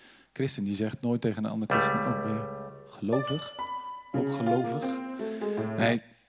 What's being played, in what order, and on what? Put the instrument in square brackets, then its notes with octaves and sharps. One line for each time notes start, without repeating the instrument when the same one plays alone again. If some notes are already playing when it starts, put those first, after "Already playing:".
[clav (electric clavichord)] C#2 G3 A3
[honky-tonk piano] D5
F#7
B5
C#3
F4
A#3
C4
A3
G#3
A2
C2